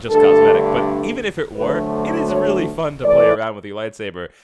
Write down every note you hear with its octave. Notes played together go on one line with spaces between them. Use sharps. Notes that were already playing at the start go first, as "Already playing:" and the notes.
G2 D3 A3 A4
D2 D3 F#3 A3 B4
C#5
A2 E3 A3 D5